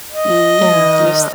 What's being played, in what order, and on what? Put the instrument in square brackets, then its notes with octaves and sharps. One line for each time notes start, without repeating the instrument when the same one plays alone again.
[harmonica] D#5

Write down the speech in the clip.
Mm.